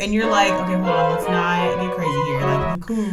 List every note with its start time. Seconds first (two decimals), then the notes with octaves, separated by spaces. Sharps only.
0.20 B3 D#4 C#5
0.84 A4 B4 C5 F5
1.22 F#4 G#4 A#4 D#5
1.54 F#4 B4 C#5 D5
2.01 B4 B5 C6
2.39 F#3 G#3 E4 C#5 D#5 E5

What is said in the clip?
And you're like, okay, hold on, let's not get crazy here. Like, we cool.